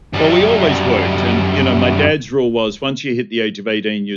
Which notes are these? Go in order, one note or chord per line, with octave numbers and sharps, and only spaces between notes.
F#2 G3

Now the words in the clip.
Well, we always worked. And, you know, my dad's rule was once you hit the age of 18, you